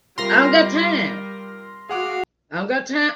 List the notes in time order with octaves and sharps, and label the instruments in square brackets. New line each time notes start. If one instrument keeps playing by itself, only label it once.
[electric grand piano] C3 F4 A#4 [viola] G3 [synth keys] C6 F6 A#6
[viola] F#4 F5 [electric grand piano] G#4 F#5 D6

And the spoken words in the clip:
I don't got time. I don't got time.